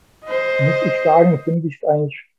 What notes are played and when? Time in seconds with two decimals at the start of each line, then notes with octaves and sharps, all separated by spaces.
0.25 C5 D#5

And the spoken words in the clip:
muss ich sagen, finde ich eigentlich